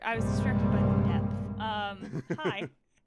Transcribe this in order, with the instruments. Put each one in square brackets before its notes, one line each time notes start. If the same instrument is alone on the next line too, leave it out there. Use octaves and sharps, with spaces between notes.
[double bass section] A#1 G2 C3 G3 G#3 A#3